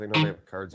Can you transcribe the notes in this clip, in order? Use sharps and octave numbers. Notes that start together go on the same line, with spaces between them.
D#3